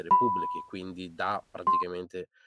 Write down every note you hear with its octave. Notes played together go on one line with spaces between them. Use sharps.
B5
C6